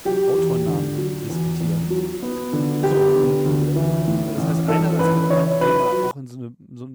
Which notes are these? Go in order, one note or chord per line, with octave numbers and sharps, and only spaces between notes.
F#3 G4
E2
D3
F#3
E2
E2
F#3
B3
D3
B3 G4
D3
D2
E3
A2
A1
A1 A4
A1 B4
E3 C#5
F#3 B4
F#3